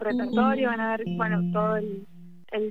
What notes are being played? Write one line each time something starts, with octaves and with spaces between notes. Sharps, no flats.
B3
C4
A3
F3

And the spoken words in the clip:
repertorio, van a ver, bueno, todo el, el